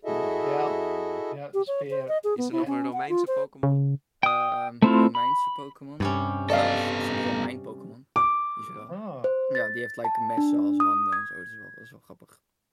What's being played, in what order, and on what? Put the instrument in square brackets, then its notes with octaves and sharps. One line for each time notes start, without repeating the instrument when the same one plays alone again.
[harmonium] E4 F#4 G#4 A4 D#5 E5
[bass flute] G4
C#5
C5
D#5
G#4
B3
E4
C#4
F#5
F4
C5
[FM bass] C#3
[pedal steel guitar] G5 D#6
A3 C4 E4 F4
B5
[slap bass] G2 [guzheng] C3 G3 C#4
[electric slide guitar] B3 A4 [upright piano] D5 D#5 F5
[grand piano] D6
[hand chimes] C5
A6
A5
D4
D#6
G#6